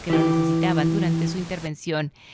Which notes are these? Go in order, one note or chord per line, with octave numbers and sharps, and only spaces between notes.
E3 G4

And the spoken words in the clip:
que lo necesitaban durante su intervención